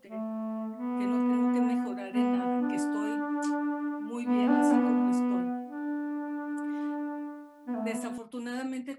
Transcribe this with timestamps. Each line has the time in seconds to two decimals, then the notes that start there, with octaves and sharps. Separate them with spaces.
0.03 A3
0.73 B3
2.14 B3
2.37 B3
2.61 D4
4.24 B3
4.48 D4
4.71 B3
5.65 D4
7.67 B3
7.75 A3
7.93 B3